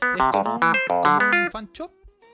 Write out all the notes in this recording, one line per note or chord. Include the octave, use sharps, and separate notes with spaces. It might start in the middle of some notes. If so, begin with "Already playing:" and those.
B3
C3
G2
A#2
E3
C5
F2
D3
B3
F4